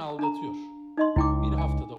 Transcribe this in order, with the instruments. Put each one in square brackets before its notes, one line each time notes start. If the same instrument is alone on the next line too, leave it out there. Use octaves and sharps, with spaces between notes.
[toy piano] D4 A#5
D#4 D#5 C6
[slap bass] C#2 [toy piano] E4 G5 D6
[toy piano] G#5